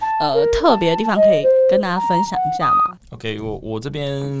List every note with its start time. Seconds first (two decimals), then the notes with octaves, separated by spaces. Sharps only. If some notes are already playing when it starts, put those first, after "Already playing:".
0.01 A5
0.34 A#4
0.69 A5
1.16 D#5
1.43 C5
1.97 A#5
2.34 F#5
2.61 D#6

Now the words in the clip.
呃特别的地方可以跟大家分享一下吗？OK，我我这边